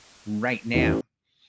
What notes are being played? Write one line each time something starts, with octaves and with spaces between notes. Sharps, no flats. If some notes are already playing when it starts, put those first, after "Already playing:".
A1 E2 D#3